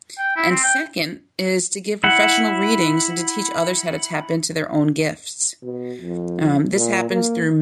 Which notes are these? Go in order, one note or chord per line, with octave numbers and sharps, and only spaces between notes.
G5
E4
C4
G5
E4 F#5
B2
F2
A#2
A#3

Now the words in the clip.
And second is to give professional readings and to teach others how to tap into their own gifts. Um, this happens through